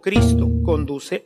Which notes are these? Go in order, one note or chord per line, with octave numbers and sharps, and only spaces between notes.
D#2 A2 A#3